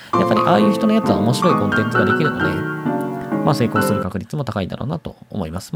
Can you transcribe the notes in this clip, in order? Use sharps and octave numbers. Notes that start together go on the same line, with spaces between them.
A#2 F3 A3 C4 C6 D6
C#6 D#6
E3 A3 C4
D3 G3 A#3 D#4
D6
D#3 G#3 B3 C#6 D#6
F6 G6
B2 F#3 B3 E6 F#6
E6 F#6
E6 F#6
D#3 F#3 A3 F6 G6
C#3 F#3 A#3 D4
D#3 G#3 C#4
D3 G3 C4 E6 F#6